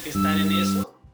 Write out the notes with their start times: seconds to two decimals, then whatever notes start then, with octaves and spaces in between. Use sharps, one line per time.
0.15 G2 E6